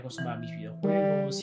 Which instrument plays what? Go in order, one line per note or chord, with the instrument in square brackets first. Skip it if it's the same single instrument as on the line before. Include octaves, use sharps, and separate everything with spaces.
[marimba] E3
[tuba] G3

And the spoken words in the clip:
acostumbrar a mis videojuegos